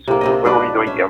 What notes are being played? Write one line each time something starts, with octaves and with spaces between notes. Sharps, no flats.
C3 A#3
C3 C4 D#5
G#2 B2 D4 B4
C#4 E5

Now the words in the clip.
sont vraiment minoritaires.